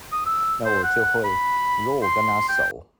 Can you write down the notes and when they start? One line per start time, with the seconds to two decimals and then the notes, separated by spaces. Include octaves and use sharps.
0.12 D#6
0.26 E6
0.65 C5
0.83 F#5
1.24 B5
2.03 C6
2.49 G5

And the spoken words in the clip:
那我就会，如果我跟他熟，